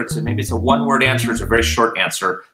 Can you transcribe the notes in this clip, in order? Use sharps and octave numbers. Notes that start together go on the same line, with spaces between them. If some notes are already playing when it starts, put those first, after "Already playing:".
D#3
G#2
F2
A#3
A#2
A#3
E1
D#2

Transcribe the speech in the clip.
It's a, maybe it's a one word answer. It's a very short answer.